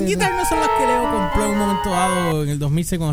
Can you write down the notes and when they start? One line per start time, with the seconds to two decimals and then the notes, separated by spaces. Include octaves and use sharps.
0.19 A#4 G5 G#5
0.52 A4 E5 A#5
1.02 D4 B5
1.31 C#4 A5 C6
1.55 G#4 A#5 F#6
1.91 C5 F#5 B5 C#6